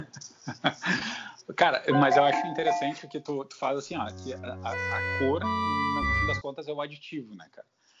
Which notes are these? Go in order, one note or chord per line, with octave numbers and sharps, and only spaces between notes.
F#4 C5 C#5 F#5
F5 F#5 G#5
D4 D#4
F5 A5
F#2
B4
A3 B5 D6
G1 C#2 C#3 B6